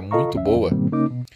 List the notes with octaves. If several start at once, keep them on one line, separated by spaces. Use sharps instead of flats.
F4 A4 D#5 F5 A#5 C#6
D2 C#4 E5
F2
G#2 B2 D#3 G3 A#3 C4
C#3 A#3 C#4 D#4 D6
B2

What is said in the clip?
muito boa